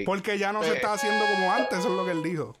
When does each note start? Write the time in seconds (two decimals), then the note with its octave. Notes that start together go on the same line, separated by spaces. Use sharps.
0.96 C#5 G#5
1.75 B4